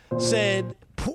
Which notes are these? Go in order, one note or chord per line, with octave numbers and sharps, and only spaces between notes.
A#2 C5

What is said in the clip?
said